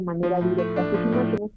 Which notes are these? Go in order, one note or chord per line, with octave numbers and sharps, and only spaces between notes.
F3
A2
A3
D4
F3
A2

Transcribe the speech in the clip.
manera directa a sus imágenes.